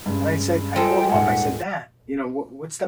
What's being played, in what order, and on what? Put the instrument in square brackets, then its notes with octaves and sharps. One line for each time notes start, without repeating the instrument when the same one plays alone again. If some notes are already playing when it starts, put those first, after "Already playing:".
[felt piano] G2 C#3 G#3
[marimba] G3 F4 C5 [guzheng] G#3 A4 [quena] G5
[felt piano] D#1 G#2 G#5 [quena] F#5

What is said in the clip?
and I said I called him up I said Dad you know what, what's the